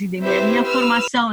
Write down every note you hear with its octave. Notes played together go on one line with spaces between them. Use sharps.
C4 E4 G4 B4 C5 E5
B4 E6 F6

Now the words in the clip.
ideias. Minha formação